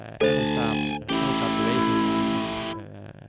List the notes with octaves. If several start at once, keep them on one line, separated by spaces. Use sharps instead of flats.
D2 A4 C5 G#5 A5
A1 A3 E4 G4